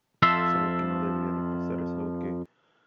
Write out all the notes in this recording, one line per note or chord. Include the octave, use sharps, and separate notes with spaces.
F2 F3 A4 E5 C6